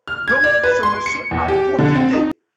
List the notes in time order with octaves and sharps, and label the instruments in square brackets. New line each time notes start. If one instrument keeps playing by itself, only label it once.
[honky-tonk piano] F6
G#6
D5
B4
C6
C#7
E2
G4
D3
C4
D#4